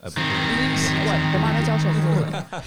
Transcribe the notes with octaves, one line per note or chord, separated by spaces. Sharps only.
D#3 C4